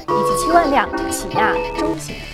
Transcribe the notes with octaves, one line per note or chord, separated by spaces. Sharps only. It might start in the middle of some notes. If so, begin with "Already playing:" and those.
F4 G#4 B4 C#6
C#6
C#4 E4 G4 C5
C#4 E4 G4 C5
E4 G#4 B4 A5
A#5
E4 G#4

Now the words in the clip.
以及七万辆起亚中型